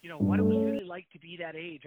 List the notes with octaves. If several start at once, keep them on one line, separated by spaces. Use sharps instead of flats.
G2
A3
C#4